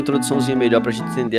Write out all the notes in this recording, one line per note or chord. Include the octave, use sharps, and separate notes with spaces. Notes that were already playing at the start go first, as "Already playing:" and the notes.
Already playing: D4
B2
B2
B2
A3
E3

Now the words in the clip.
introduçãozinha melhor para a gente entender